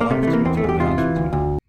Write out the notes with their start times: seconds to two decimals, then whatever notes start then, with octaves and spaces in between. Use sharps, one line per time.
0.01 A#3
0.10 C3 A3
0.23 E3 A3
0.33 A#3
0.45 E2 C4
0.57 A3
0.64 E2 G4
0.80 C3 F4
0.98 E3
1.16 D2
1.33 D2